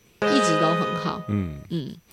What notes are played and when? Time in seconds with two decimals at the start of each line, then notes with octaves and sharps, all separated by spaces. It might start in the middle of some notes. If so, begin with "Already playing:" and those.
0.22 G#3 B3 C5 D#5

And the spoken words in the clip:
一直都很好。嗯，嗯，